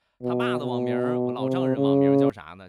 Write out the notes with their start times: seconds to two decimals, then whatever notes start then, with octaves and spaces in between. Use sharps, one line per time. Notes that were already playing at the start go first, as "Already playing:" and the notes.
0.22 B2
0.61 B2
1.38 C3
1.77 C#3